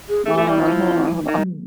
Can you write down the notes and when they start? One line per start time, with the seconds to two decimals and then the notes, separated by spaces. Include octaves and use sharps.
0.09 G#4
0.26 A3 G#4
0.34 G4
0.38 A3
0.43 F4
0.49 G3 E4
0.60 F3
1.27 D#3 D#4